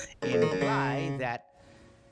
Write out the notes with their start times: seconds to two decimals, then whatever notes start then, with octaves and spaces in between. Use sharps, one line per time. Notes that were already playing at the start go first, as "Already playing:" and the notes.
0.23 F#2
0.32 F2
0.42 D#3
0.52 F#2
0.61 C#3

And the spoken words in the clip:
imply that